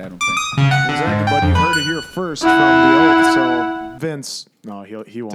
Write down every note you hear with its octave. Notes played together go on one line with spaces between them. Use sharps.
D6
D#6
C#3
F#5
D3
G#2
G5
F2
B4
F#6
E4 F#5